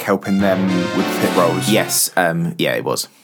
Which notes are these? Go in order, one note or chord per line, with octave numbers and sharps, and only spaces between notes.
F5
F#2 A2 F3 F#3
D#4 F4 C5
F3 F#3 A3 C4 D4 F#4
C3 F#5 E7
F4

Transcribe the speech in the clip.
helping them with hit rolls. yes, um, yeah, it was.